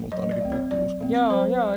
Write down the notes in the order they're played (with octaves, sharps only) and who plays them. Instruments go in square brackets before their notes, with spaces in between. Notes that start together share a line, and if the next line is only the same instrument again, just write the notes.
[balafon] F#3 D#5
D5
A3 C4
C#5
F#3 D5
A3 C4
F#3 C5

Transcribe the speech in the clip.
multa ainakin puuttuu uskomus. Joo, joo.